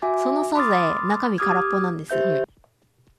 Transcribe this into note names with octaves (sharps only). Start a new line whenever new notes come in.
F#4 E5 G#5 D6
B5 C6 D6 D#6 F6 A6
G4 D6 D#6 F6 G#6
G4 C5 E5 G6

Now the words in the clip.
そのサザエ、中身空っぽなんです。はい。